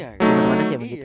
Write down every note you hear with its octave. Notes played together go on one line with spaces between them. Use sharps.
F#3 A3 D#4